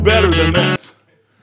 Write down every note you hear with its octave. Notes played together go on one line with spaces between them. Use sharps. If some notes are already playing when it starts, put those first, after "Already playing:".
Already playing: E2 D3 G#3
F#3
E3
C#3 F#3 G#3 D4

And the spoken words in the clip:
better than this.